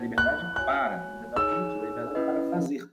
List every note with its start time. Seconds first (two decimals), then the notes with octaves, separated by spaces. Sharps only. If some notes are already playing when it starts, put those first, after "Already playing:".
Already playing: E4 B4 F#5 A5
0.18 F#6
0.56 F#4 C#5 G#5 F#6
1.36 D#4 G#4 C#5 G#5 E6
2.15 C#4 E4 B4 D#5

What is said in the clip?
liberdade para, liberdade positiva, a liberdade para fazer